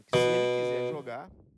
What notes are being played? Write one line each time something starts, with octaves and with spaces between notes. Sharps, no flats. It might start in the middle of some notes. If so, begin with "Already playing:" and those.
B2